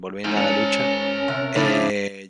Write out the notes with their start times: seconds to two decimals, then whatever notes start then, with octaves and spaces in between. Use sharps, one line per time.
0.24 G#2 F3 C4
0.37 C#4 A#4 A5
1.28 C3
1.55 C#3 F3 D4 E4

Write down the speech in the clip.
volviendo a la lucha, eh,